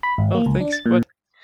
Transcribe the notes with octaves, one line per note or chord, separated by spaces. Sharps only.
B5
G#1
A#3
C#2
D4
A6
A#2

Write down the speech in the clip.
oh, thanks. What?